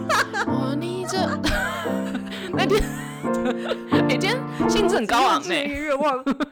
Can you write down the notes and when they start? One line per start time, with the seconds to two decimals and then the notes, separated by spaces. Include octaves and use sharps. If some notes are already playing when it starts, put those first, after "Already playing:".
Already playing: A2 F3 C4
0.47 C3 E3 A#3 D4
1.16 G2 E3 A#3 D4
1.85 G3 C4 E4 A#4
2.53 D3 A3 C4
3.23 F3 A#3 F4 C5
3.91 D3 F3 A#3 D4 F4
4.60 E3 A#3 F4 A4